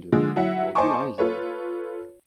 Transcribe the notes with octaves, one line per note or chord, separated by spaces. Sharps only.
D3 F3 G#3
F#3 E4 E5 F#5
C5 D#5 G#5 A5 C#6 D6
F4 A4 B4 C#5